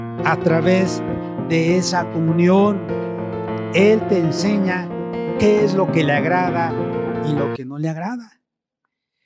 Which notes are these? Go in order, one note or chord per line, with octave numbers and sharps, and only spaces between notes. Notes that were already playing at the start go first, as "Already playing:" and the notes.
Already playing: A#2
F3 F#4
F#4
A#2
F4
F3
D#4
F3
C3
F3
A2 A4
F3
A2
F3 A#4
A2
A4
A2
F3 F#4
F4
F3
D#4
F3
C#4
F3
A#3
F3
A#3
F3
C4
D#3 C#4
C3
D#4
C3
A#2 F4
A4
F3
A#4
A#2
A4
A#2 A#4